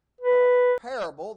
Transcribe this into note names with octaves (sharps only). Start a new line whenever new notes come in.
B4